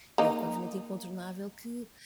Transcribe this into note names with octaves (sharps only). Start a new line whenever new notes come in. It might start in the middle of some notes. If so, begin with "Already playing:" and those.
A#3 D#4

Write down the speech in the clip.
É, é, obviamente incontornável que,